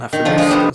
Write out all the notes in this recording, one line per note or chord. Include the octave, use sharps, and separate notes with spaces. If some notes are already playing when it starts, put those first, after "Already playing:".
D#3
D3 F3
F3 G#3
G3 B3